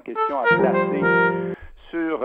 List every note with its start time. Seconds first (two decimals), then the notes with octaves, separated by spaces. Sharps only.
0.16 A4
0.45 A#4
0.51 F3
0.59 G3
0.73 C5
1.02 F3 A#4